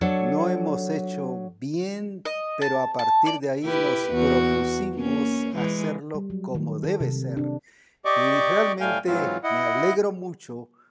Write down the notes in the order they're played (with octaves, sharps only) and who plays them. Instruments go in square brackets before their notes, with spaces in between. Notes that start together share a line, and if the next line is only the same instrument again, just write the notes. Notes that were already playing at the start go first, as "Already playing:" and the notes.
[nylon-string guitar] F#3 D4 A4 C#5
[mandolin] D#5
A5
A5
D5
[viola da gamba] E4 G4 B4
E2 F#4
A#3 C#4
E3 G#3
[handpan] G3
F#3
D#3
A4
C3
D4
[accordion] G4 D5 D#5 C#6 D6
A2 G3 A3 F5 G5 G#5
G#2 E3 F#3 C4 F4
E4 D#5 F#5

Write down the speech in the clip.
no hemos hecho bien, pero a partir de ahí nos propusimos hacerlo como debe ser y realmente me alegro mucho